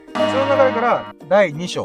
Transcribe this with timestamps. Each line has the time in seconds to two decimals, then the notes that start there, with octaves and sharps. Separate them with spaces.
0.15 G#2 D#4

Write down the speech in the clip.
その流れから第2章。